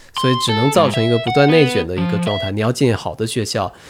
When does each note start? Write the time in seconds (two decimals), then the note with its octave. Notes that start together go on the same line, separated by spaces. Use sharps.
0.18 C6
0.49 A4
0.76 G#2
0.94 E5
1.27 F#5
1.49 B3
1.98 F3
2.27 E5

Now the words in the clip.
所以只能造成一个不断内卷的一个状态。你要进好的学校，